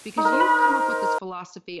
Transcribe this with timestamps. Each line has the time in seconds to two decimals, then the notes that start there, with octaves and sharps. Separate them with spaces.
0.17 D#4
0.25 A#4
0.32 C5
0.40 A#4